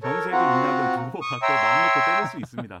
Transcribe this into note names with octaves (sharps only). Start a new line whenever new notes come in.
A4 A#4 C#5
C4 F4 F#4 F#5 A#5
C#6 D#6
C#5 E5 G5 A#5 C6 E6